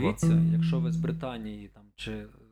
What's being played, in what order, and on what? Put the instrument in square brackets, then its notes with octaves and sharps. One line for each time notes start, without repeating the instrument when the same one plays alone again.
[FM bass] E3